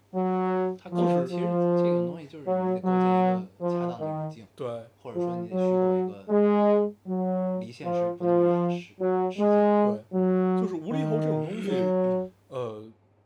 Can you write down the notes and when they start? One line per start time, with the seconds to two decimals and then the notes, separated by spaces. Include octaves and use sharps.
0.15 F#3
0.92 F3
1.30 F3
2.45 F#3
2.83 F#3
3.60 F3
3.99 D#3
5.14 F3
5.52 F#3
6.29 G#3
7.06 F#3
7.83 F3
8.21 F3
8.99 F#3
9.37 G#3
10.14 F#3
10.91 D#3
11.67 F#3